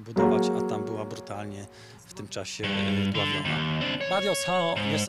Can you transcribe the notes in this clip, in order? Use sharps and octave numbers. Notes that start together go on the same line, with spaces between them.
F#3 G#3 A#3 F#4
G2
D3
D#2
C4 D4
C#5
G#2